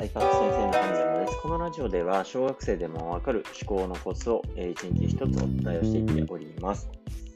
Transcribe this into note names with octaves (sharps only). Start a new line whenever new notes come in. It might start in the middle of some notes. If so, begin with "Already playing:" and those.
B3 C#4 G4
E3 D#4 F#5
B4
E1
C2
A2
D#2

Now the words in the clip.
iPad 先生のハンジャモです。このラジオでは、小学生でもわかる思考のコツを、え、1日1つお伝えをしていっております。